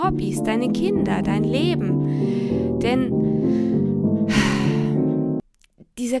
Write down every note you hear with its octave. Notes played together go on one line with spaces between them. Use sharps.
D3 F3 A#3 D#4 F#4
F3 A3 D4 F4
E3 G#3 B3
C2 C3 D#3 G#3 C4
D#2 D#3 G3
D#2 D3 F3 A#3
D3 G3 C4 E4
B2 G3 A#3
E2 B2 G3 A#3 C#4
C#2 C3 F3
D2 C3 D#3 G3
A2 F3 A3 C4 F4
G2 D3 G3 A#3
G#2 E3 A3
C#3 E3 G#3 C#4 F#4
D3 F3 A3
D#3 F#3 A3 C4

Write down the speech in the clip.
Hobbys, deine Kinder, dein Leben. Denn dieser